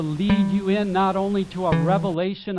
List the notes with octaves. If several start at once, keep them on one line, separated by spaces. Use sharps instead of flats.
G3
E3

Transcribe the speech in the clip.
lead you in not only to a revelation